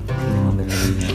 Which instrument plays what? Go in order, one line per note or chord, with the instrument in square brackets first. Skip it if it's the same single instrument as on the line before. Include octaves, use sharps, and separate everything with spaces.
[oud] C3 E3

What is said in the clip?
Jangan berlebihan.